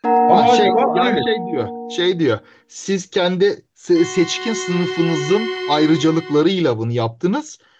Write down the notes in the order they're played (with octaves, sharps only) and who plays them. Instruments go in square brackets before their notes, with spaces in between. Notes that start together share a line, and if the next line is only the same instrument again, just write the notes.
[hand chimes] A#3 D4 A#4 F#5 A#5
[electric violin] F#4 C6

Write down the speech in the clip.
Ama ha, şey, yani şey diyor, şey diyor. Siz kendi seçkin sınıfınızın ayrıcalıklarıyla bunu yaptınız